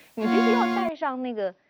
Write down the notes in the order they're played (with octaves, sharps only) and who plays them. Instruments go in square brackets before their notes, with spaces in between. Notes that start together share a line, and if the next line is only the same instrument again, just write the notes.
[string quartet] A#3 F4 C#5 F5 F#5